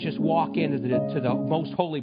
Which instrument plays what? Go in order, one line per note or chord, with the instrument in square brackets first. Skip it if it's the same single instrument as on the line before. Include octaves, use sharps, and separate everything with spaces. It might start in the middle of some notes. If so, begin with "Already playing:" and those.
Already playing: [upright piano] A#2 G#3 C#4
A#2 G#3 C#4
A#2 G#3 C#4
C#3 G#3 C#4 D#5
C#3 G#3 C#4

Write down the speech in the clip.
just walk into the, to the most holy